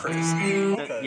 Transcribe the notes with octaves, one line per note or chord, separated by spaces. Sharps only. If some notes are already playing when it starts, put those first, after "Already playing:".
E3
G3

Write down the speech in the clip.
crazy. That- Okay.